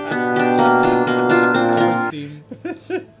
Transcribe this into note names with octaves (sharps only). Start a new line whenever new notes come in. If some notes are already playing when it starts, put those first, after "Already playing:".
Already playing: D4 G4
B2 B3
D4 G4
A#3
D4 F4
B2 A#3
D4 F4
A#2 C4
F4 A#4